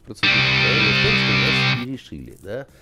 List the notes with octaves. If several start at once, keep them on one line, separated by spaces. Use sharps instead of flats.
C2 G3